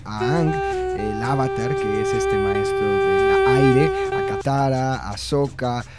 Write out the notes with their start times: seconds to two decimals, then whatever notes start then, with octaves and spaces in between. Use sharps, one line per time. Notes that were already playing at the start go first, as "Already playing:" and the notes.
0.21 F#4
0.47 G4
0.73 F#4
0.99 G4
2.55 G4
4.12 G4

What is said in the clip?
A Ang, el avatar, que es este maestro del aire, a Katara, a Sokka,